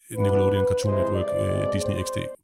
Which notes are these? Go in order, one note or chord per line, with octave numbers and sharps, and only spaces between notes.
E3 B3 D4 B4
C3 E3 G#3 C5
D5
B2 G#3 C4
C5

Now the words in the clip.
Nickelodeon Cartoon Network, øh, Disney XD,